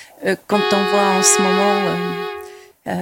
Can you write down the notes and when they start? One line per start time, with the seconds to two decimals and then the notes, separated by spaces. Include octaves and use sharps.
0.52 F#4 G#4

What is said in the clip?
Euh, quand on voit en ce moment